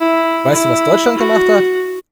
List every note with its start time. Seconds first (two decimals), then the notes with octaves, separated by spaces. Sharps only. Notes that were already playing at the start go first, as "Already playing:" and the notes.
Already playing: E4
0.53 E4
1.18 F#4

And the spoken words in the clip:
Weißt du, was Deutschland gemacht hat?